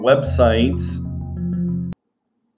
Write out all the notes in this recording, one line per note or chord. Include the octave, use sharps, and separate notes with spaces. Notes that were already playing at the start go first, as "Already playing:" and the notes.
Already playing: A#3
C3
E2
E2
F3
C3
C3
E2
E2
F3
F3
C3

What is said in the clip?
websites